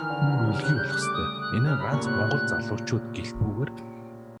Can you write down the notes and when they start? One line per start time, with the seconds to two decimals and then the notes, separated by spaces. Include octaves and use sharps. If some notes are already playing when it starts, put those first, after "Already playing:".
Already playing: D#3 E3 F6
0.10 D3
0.27 C3
0.45 C#3
0.63 C#3 F#6
0.76 G3 G6
0.88 F#6
0.98 A3
1.01 D6
1.14 G3 D#6
1.41 F#6
1.59 F#6
1.66 C#3 F6
1.79 C3 B5
1.92 A#2 C#6
2.05 A2 F#6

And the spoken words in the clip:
үр үлгий болох хэвээр. Энэ ганц Монгол залуучууд гэлтгүүгээр